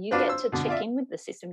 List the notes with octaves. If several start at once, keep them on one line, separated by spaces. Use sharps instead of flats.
D4 F4 F#4 B4 C5
C5 E6
B2 D3
F4 D5 E5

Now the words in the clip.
You get to check in with the system.